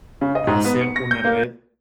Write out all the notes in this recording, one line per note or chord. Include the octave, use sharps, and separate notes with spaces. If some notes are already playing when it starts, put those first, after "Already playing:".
C#3
D#5
G#2
B3
C#7
A#6
G6
A#3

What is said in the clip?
a hacer una red